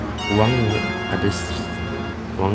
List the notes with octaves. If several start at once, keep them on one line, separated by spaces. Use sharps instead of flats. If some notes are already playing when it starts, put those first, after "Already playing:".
Already playing: G#2
F#5 A#5
F3
F5 G#5
F#3 F5 G#5
F2
F2
C#3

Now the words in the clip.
uang ada uang